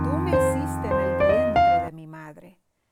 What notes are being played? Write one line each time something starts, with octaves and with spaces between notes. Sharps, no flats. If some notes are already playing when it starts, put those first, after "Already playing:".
Already playing: F2 D#3
C5
C5
D5
D#5
F5